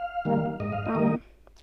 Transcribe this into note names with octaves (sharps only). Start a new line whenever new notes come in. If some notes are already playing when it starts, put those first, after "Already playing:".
Already playing: F5
D#3 G3 A#3
G#2 D#5
F5
D#5
D#3 G3 A#3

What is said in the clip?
Ähm,